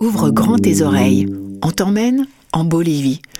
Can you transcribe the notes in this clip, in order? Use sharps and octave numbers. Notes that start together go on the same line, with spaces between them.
A2
G2
G2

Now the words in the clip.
Ouvre grand tes oreilles. On t'emmène en Bolivie,